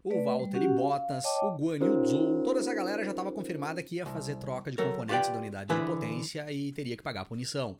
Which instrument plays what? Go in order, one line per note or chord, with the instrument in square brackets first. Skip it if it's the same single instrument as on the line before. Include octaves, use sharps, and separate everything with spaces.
[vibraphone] A3 B4 D5
G3
C#4 F#4 G4 F#5
F5
C#5 D#5 G5 A5 D6
[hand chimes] C#4 D#4 F4 G4 A#4 C5
[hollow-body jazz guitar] C2
F#3 A4 A#4
F4 G4 B4 D5 G5
D3 E3 E4 G#4 B4 C5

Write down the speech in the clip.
o Valtteri Bottas, o Guan Yu Zhou. Toda essa galera já estava confirmada que Leclerc ia fazer troca de componentes da unidade de potência e teria que pagar punição.